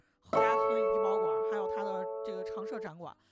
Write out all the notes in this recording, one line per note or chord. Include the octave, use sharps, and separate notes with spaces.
A4 C#5 E5